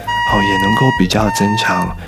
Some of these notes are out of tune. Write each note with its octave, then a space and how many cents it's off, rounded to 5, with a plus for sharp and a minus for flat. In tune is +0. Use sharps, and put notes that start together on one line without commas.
A#5 +45
A#5 -40